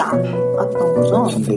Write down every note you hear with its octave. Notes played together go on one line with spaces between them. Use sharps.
B2 C#5
B4
C#5
B4
B2 D5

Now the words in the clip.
않았던 거죠. 군대